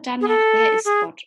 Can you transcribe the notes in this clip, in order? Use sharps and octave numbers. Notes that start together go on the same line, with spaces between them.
G#4
A4
G#4